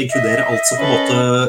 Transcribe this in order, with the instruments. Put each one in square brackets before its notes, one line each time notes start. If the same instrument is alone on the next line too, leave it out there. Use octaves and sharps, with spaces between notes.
[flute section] D#5 [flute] E5
[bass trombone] C#4 [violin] A4 B4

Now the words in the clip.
inkluderer alt som på en måte